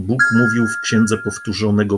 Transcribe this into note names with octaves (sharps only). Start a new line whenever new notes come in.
F6 G#6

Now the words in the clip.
Bóg mówił w Księdze Powtórzonego